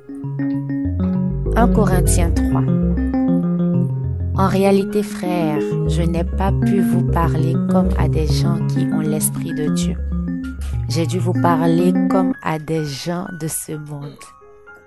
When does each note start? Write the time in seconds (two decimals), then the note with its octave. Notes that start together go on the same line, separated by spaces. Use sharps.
0.09 C#4
0.24 C#3
0.39 C#4
0.54 C#3
0.70 C#4
0.85 F2
1.00 F#3
1.15 C#3
1.30 G#1
1.46 G#1
1.61 F#3
1.76 C#3
1.91 G#1
2.07 F#2
2.21 C2
2.37 C4
2.52 C3
2.68 F3
2.83 C2
2.97 C4
3.14 C4
3.28 F3
3.43 F3
3.59 F3
3.74 C3
3.89 C3
4.04 F2
4.20 F2
4.35 C3
4.50 G#3
4.66 G#4
4.81 G#3
4.96 G#3
5.11 G#3
5.26 D#4
5.42 G#3
5.56 G#4
5.72 D#3
5.86 C#2
6.03 F#3
6.17 C#2
6.32 C#2
6.48 C3
6.62 A#3
6.78 A#3
6.93 C3
7.08 C2
7.24 C3
7.39 C3
7.54 F#3
7.69 F#3
7.85 C2
8.00 C3
8.15 C2
8.30 C#3
8.46 G#3
8.60 C#3
8.76 C4
8.92 G#3
9.06 G#3
9.22 C#3
9.36 C4
9.51 C4
9.67 F3
9.83 C#2
9.98 C#2
10.12 F3
10.28 C4
10.43 C#2
10.58 C#2
10.73 A#2
10.88 A#2
11.05 A#2
11.20 A#2
11.35 C4
11.50 C4
11.65 C4
11.80 F#3
11.95 C4
12.10 C4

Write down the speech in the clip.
1 Corinthiens 3. En réalité, frères, je n'ai pas pu vous parler comme à des gens qui ont l'Esprit de Dieu. J'ai dû vous parler comme à des gens de ce monde,